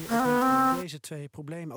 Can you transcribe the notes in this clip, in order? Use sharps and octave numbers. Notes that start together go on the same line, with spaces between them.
A#3
C4
B3
C4